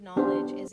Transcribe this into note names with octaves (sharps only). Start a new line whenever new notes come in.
B3 D4 G4 C5